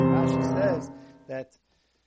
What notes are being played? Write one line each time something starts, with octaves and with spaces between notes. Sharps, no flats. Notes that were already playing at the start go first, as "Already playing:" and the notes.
Already playing: F#1 E2 C3 C5